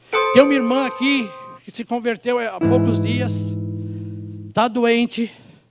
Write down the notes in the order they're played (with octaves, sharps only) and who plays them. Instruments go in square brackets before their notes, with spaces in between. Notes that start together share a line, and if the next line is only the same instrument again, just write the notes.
[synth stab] A4 B4 [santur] C5 G5 [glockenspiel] D#6 C#7 D7
[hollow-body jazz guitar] G#2 E3 E4